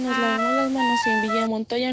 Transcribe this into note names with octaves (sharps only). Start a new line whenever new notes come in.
C4
E5
A#5
A5
E5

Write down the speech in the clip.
nos lavemos las manos si en Villa Montoya